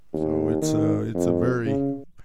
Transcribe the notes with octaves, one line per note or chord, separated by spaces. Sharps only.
D#2
D#3
F2
C#3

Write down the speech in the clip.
So it's uh, it's a very